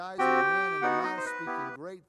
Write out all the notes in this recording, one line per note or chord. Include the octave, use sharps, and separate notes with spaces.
C4 F#4 G4 G5
B3 D#4 F#4 F#5
D#4 D#5
C5
B4
B3 E4 G4